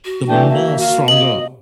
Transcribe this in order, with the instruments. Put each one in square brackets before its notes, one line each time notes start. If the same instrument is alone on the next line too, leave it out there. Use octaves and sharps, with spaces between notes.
[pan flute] F#4
[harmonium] E3 A3 D4 [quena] G5
[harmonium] A#3 [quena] E4
[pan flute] F#4 [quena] F5
[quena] D#5 [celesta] F#7